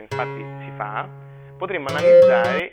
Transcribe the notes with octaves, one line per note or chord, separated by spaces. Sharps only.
C#3
E3
F3
F#3
F#3